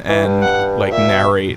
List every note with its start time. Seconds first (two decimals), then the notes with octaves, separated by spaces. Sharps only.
0.09 E3
0.26 G2
0.42 F#5
0.92 A#2 E5
1.09 B2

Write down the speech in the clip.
and like narrate